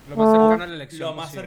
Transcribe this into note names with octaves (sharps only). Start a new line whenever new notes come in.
A3